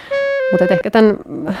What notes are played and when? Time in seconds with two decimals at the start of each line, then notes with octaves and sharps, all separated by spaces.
0.11 C#5
0.40 C5